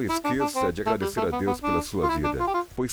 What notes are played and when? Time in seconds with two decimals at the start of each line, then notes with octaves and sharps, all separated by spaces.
0.10 E4
0.24 D4
0.40 D4
0.56 C4
0.86 A3
1.01 G3
1.17 A3
1.32 B3
1.47 B3
1.63 D4
2.03 F4
2.09 E4
2.24 D4
2.39 F4
2.47 G4
2.54 F4